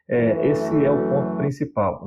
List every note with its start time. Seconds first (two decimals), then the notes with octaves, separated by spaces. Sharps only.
0.15 F#2 E3 A3 B4
0.30 B4
0.43 A4
0.56 B4
0.71 A4
0.85 F#4
0.98 F#3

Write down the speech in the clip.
É, esse é o ponto principal.